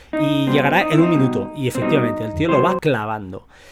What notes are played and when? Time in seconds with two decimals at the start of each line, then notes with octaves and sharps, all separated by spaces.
0.13 D#4
0.47 B2 G3 C4
0.80 D#4
0.92 E4
0.98 C4
1.03 D#4
1.14 B2 G3
1.75 C4
1.81 B2 G3 D#4
2.49 C3 F#3 C5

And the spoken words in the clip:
Y llegará en un minuto, y efectivamente, el tío lo va clavando